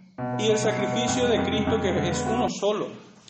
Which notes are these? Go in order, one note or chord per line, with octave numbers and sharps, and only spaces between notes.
B2
B3
B2
F#3
B2
B3
F2
G#3
F2
C#3
F2
G#3
D3
B3
F#4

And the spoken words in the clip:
y el sacrificio de Cristo, que es uno solo.